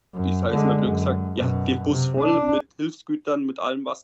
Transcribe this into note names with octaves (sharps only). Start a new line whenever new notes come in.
F#2
D3 G#3
F#2
F#2 B2
C3
D4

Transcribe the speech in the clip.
ich sage jetzt mal Glück gesagt, ja, den Bus voll mit Hilfsgütern, mit allem, was